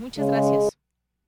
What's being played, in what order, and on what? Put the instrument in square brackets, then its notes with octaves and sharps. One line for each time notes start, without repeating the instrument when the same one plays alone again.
[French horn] C#3 [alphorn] G#3